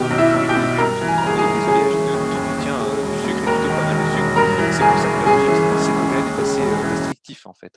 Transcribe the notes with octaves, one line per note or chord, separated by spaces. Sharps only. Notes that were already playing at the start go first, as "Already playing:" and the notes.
Already playing: B2 D#3 G4 G5
B1
E4 E5
B1
G4 G5
B2
G2 A#4 A#5
E3
G#5
A#5
G1 G#4 G#5
G#4 G#5
G1
C#3 G#4 G#5
E3
D#2
D#2
D#2
C#3
E1
E1
D#2 A#4 A#5
D#3
E1
E1
G2 A#4 A#5
E3
G1 G#4 G#5
G1
C#3 G#4 G#5
E3
C#2
C#2
D#2
C#3
E1
E3